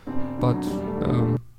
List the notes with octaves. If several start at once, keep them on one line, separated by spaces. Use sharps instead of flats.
E1 C4
D2 D3
F#3
E1 G3
A3
E2 D3
A3